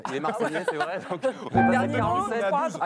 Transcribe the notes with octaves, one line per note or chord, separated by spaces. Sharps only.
A2 A#3 G5
D#3 A3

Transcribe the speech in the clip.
Il est marseillais, c'est vrai. Donc on est passé de Dernier mot, 47 je crois.